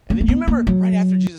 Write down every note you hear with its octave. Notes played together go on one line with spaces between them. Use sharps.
A#3
A#3
B3
A#3
F#3